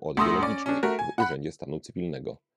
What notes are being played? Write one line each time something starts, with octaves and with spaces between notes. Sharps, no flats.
D2 A3 C6 D#6 E6 A#6
C#4 D5
C#4 D4
A3 F#4 A#4
G#5
F#5 B5 F#6